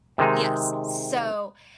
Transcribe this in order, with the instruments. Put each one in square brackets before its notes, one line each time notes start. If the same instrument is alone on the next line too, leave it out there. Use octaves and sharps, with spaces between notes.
[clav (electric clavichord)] C3 D#3 G#3 D#4